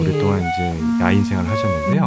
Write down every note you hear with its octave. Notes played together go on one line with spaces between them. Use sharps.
G#4
F#5
A#3
C#5